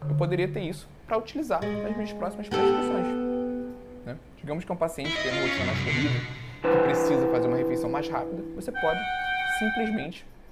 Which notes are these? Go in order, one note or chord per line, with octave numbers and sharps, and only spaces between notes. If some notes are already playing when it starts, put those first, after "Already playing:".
D3
G#3
B3 G4 A4
E4
D#5
F4
C#4
F#2
C2
D3
B2
E3 D4 B4 C5
F#5 G5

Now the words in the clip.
Eu poderia ter isso para utilizar nas minhas próximas prescrições. Né? Digamos que é um paciente que tem uma rotina mais corrida, que precisa fazer uma refeição mais rápida, você pode simplesmente